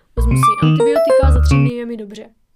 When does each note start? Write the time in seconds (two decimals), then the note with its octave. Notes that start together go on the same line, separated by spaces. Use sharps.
0.18 A#1
0.31 C3
0.43 D6
0.62 D#3
0.80 A#4
0.96 E5
1.10 C5
1.23 D2
1.36 D2
1.51 C#3